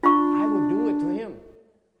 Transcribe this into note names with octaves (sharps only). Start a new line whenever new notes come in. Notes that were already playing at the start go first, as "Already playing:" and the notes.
D4 F4 C#6